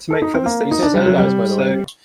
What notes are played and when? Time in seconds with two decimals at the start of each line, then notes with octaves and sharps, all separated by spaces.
0.10 A4
0.22 D#4
0.34 C4
0.46 A#3
0.71 D#4
0.82 D4
0.94 G3
1.06 F#3
1.18 G3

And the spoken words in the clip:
to make feather sticks. He says, "Hey, guys," by the so way.